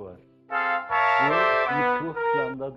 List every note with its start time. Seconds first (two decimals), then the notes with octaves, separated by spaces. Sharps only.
0.51 C4 G#4 A4 F5
0.91 A#4 C#5 E5 F5 A5
1.29 G4 A4 C5 D5 E5 D6
1.66 B3
2.16 A#4